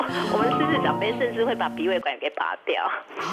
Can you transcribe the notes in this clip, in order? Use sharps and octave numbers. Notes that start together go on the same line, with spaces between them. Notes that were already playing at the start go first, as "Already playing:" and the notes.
Already playing: C4 F6
F3
G#3
D#6
D3 E6
C4 D#6
C#6
F3 C6
A#2 A#5